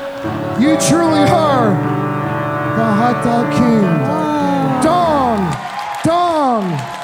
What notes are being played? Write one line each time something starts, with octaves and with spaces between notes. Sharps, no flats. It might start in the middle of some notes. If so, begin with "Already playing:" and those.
Already playing: C#4
A2 D3 F#3
E3 G3 C#4
B1 E3 G3
B1 D3 F#3
G3
A2
B1
A3
D4
A3
A3
D3 F#3 A3
E2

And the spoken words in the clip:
You truly are the hot dog king. Dong! Dong!